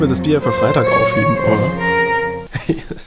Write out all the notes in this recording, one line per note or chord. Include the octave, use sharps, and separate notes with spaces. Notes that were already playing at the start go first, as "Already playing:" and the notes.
Already playing: F2 C3 F#3
A#2 F#3 C5
C#5
F2 C#3 F3 C5
A#4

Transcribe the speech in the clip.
mir das Bier für Freitag aufheben, aber es